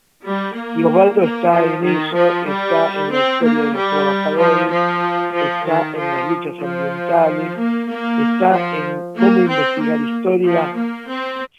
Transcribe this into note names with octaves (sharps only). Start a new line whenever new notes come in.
G3
A#3
A#3
F3
D#3
F3
G3
C4
A#3
G3
F3
F3
F3
D#3
F3
F3
A#3
A#3
F3
A#3
C4
A#3
F3
A#3
C4